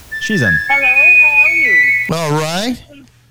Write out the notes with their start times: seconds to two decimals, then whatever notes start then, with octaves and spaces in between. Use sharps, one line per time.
0.12 A6
0.31 A6
0.44 G#6
0.56 A6
0.69 C#7
0.82 D#7
0.95 D#7
1.37 D#7
1.46 C#7
1.65 B6
1.83 C#7